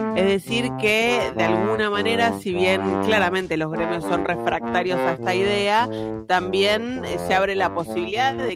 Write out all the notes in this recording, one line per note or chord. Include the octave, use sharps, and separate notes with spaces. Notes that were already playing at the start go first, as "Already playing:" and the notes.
Already playing: A3
C3
C3
A2
G2
G2
A2
G2
A#2
A#2
C3
A#2
A2
G2
F2
G2
A2
A#2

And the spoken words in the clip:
Es decir, que de alguna manera, si bien claramente los gremios son refractarios a esta idea, también eh, se abre la posibilidad de